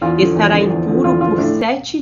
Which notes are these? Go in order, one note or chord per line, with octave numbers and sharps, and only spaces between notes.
E2 F4
D3 F3
E2
D3 F3
E2
D3 F3
E2 F4
D3 F3 F4
A2 D4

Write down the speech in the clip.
estará impuro por sete